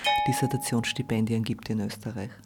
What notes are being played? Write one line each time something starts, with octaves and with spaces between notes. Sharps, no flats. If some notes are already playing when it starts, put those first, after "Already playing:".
D5 G#5 C#7 D#7 G7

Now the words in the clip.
Dissertationsstipendien gibt in Österreich.